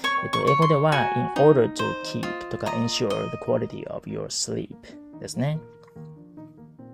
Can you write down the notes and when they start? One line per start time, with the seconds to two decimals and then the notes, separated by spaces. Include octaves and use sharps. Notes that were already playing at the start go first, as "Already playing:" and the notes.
0.04 C#5 C#6
0.33 C#6
0.47 C#5
0.62 C6
0.92 F#4 G#5
1.36 D#4
1.79 C5
2.23 F4
2.66 D#5 A#5
3.10 D#5